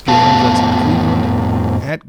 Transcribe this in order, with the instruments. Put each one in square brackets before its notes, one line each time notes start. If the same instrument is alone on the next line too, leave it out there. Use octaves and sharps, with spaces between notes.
[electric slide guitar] F2 A2 B3 F5 A5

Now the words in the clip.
games. That's Cleveland at